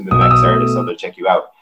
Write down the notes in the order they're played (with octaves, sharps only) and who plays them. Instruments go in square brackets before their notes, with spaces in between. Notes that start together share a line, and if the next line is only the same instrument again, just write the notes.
[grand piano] B1 D#6
E6
D#6
B2 A3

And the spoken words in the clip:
the next artist, so they'll check you out.